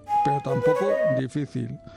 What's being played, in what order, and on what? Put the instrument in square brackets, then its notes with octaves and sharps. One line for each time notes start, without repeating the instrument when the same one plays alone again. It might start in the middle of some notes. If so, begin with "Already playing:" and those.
[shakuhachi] G#5
B4
B4
C#5
D#5